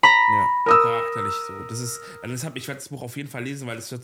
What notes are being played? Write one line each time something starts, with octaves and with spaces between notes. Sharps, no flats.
A#5 B5
A#4 D#6 E6